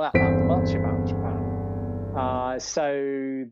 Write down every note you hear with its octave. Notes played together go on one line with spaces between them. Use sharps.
G1 E2 C4 C5 B6 D7